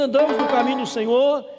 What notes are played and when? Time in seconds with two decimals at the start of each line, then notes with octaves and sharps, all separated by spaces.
0.19 D4
0.29 A3
0.39 D4
0.49 C#4
0.60 C#4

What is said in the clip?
andamos no caminho do Senhor,